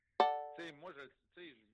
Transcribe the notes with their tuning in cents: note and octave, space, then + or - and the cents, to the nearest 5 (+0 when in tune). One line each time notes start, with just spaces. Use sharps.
A4 +0 D5 +0 F#5 +0